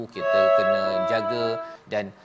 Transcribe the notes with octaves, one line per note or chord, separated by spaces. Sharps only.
C#5 E5
E4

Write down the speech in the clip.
kita kena jaga dan